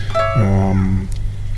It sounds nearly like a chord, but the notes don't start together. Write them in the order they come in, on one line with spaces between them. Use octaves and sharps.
D6 E5 C#5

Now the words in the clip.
Ähm,